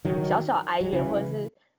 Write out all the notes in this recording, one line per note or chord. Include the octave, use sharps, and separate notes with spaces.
D#3 F#3
F#3
C#3 E3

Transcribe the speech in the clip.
小小哀怨，或者是